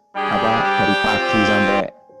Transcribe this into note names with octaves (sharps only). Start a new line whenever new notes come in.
G3 D4 G4 G#4
G4
C4 F4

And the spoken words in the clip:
apa dari pagi sampai